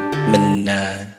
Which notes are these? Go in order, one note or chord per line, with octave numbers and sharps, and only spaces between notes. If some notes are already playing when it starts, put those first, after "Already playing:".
Already playing: D4 G4
D3 A4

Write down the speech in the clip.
mình à,